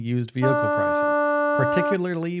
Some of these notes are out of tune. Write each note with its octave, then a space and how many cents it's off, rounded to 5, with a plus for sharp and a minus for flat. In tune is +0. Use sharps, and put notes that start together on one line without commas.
D4 +0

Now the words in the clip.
used vehicle prices, particularly